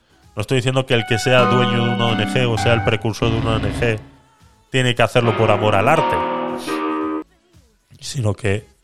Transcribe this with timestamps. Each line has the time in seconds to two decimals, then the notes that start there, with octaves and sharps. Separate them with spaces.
0.98 F#5
1.38 G3 D#4 F#4 B4 C6 D#6
2.07 A#3 C4 D4
2.57 E2 G2 B2 F#5 G5
3.22 F#1 D2 C3 C#4
5.24 F#3 A#3 F4 G4 D#5
5.63 B2 E3
5.96 B2 E3 F#4 C5 D5 A#5
6.67 D#4 G4 A#4